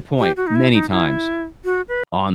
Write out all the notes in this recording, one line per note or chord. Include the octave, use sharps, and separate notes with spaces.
G4
F#4
D#4
E4
D#4
E4
F#4
B4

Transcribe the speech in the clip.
point many times on